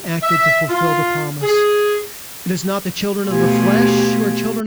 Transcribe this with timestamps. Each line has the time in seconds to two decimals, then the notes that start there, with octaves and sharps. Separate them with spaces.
0.23 E5
0.69 F4
1.42 G#4
3.26 B2 A3 F4 G4 G#5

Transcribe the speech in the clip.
acted to fulfill the promise. It is not the children of the flesh who are children